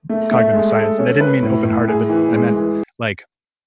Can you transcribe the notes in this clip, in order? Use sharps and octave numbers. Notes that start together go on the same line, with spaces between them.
A3
A3
G#3
A4
C#4
B4
A2
A2
G#4
E3
G#3
E3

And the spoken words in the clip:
cognitive science? And I didn't mean open-hearted, but I meant like